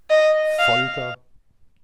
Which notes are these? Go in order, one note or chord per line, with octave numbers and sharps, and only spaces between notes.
D#5
F5